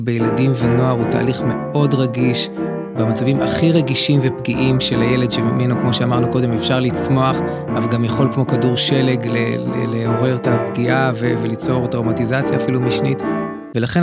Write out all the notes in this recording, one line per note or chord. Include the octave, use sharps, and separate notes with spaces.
C3 E3 A#3 D4 A4
E2 C3 G3 A#3 F4
E2 C3 G3 A#3 F4
D3 F3 A3 C4
D3 F3 A3 C4
E3 G3 A#3
E3 G3 A#3
A2 G3 C4 E4
A2 G3 C4 E4
C3 F3 C4
C3 F3 C4
C2 C3 F3 A3 D4
C2 C3 F3 A3 D4
G2 D3 F3 A3
G2 D3 F3 A3
F2 E3 A#3 F4 A#4
F2 E3 A#3 F4 A#4
F2 D3 F3 A#3 D4
F2 D3 F3 A#3 D4
A#2 A3 D4
A#2 A3 D4
D3 F3 A#3
D3 F3 A#3
C3 F3 A3 C4
C3 F3 A3 C4
A#2 G3 A#3 E4 A4
A#2 G3 A#3 E4 A4
C3 E3 A#3
C3 E3 A#3
F2 E3 G3 C4 E4
F2 E3 G3 C4 E4
A2 G3 D4 G4 A#4
A2 G3 D4 G4 A#4
E3 A3 D4 G4